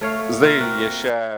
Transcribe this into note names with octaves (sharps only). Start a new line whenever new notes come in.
A3 C#5 F5
A#3 F4 E5
C4 F#4 A#4 F#5